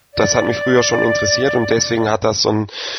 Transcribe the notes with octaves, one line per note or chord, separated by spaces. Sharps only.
D5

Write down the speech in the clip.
das hat mich früher schon interessiert und deswegen hat das so ein